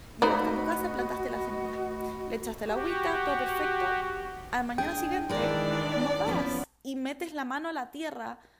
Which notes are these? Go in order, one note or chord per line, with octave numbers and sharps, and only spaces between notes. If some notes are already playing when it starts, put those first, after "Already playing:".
A3 D#4 F#4 B4 C5 D5 D#5
F#4 G4
D4 G#4 G5
D#3 E3 G#3 D4 A#4 D5
F3 B3 C#4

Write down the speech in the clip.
llegaste a tu casa, plantaste la semilla, le echaste la agüita, todo perfecto. Al mañana siguiente no vas y metes la mano a la tierra